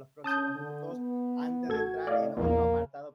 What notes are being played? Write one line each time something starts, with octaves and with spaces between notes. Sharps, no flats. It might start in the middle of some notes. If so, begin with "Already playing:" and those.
C#4 A5 D#6 G6
D3
B3
A1 F#4 A4 G#6
A2 D5 D#5 F5
A#1 E2 A#3